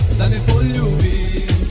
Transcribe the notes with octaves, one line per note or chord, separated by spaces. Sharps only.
A2
A#2
C3
D3